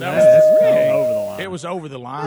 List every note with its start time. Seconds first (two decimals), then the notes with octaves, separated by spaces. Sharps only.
0.17 D#5